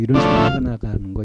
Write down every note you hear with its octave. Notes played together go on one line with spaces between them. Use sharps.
D3 F3 A3 C#4 D5
D5
E5
F5